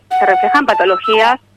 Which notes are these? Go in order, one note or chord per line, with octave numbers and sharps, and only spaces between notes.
F#5
A5
E6
E6
A5
G#5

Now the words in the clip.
se reflejan patologías,